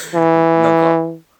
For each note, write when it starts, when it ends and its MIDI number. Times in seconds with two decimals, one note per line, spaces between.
0.15 1.16 52